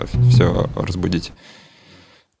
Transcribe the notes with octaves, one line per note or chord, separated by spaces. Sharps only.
B2
A2
D3